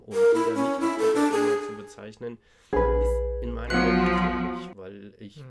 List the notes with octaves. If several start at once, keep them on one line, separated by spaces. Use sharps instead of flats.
A#4
E4
C#4
E4
A4
D4
G#4
A#1 G#4 B4
F3 F#3 B3 F#6